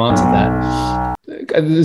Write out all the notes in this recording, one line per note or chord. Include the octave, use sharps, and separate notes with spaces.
B1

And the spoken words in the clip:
answered that. Uh,